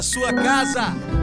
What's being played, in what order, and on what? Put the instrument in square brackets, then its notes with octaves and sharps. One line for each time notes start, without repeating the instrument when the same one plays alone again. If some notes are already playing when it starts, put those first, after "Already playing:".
[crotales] A#6
[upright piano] B3
[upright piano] C#4 [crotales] F#6